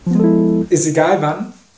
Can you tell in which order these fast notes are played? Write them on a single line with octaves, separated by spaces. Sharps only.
F3 B3 G#3 A4 E4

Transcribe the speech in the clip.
ist egal wann,